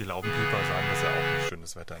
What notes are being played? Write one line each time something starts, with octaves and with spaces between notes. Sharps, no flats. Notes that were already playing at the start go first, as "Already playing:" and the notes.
C#3 E3 B3 G#4 B4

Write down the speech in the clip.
Die Laubenpieper sagen das ja auch nicht schönes Wetter.